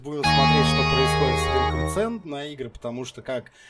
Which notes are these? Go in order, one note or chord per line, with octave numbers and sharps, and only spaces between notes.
D#2 G#4 C#6 A#6